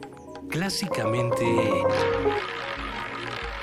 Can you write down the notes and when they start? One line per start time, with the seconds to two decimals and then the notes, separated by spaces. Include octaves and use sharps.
0.91 C5 C6
1.05 C#5 C#6
1.18 C#5 C#6
1.31 C5 C6
1.44 G2 F3 C4 A#4 A#5
1.58 C5 C6
1.71 C#5 C#6
1.80 A#5
1.84 C5 C6
1.97 A#4 A#5
2.25 G#4 G#5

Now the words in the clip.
Clásicamente...